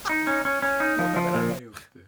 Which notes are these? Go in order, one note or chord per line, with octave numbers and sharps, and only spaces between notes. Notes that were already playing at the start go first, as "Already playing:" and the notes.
D#4
C#4
C#4
C#4
D#4
F3
F3
A#2